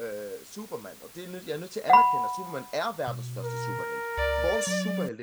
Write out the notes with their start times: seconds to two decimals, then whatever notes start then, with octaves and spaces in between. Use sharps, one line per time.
1.90 F#5 B5
3.07 B2
3.44 A#4
4.17 C#2 D5
4.67 F#3